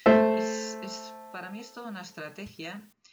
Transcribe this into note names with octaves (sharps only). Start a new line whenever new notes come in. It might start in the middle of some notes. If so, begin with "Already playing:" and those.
A3 C5 E5